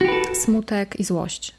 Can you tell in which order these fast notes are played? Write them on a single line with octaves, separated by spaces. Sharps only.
F#4 G4 B4 A4